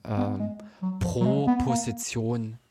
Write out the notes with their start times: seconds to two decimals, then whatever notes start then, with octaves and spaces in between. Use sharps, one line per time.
0.17 B3
0.39 G#3
0.82 F#3
1.03 F3
1.20 F#3
1.25 G#3
1.47 B3
1.69 A#3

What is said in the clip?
ähm, pro Position